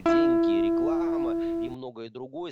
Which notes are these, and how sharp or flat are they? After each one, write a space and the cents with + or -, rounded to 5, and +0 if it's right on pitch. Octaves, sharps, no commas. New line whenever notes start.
E4 +25